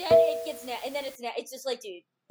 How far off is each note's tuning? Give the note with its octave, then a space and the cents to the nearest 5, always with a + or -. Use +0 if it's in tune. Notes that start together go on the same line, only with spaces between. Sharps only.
A#4 +35 E5 +0